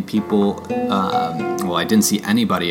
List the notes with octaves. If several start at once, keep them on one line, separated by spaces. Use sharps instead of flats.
F2
B3
F#5
F4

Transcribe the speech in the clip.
people, um, well, I didn't see anybody